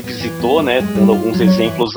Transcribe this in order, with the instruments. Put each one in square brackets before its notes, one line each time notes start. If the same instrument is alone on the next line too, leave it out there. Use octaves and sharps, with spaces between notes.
[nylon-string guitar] B3
E3
B3
A3
G#3
G3
F4
F#3
C#5
E3